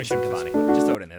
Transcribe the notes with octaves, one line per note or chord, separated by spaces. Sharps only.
F#4 B4
A3 D4
D4 F#4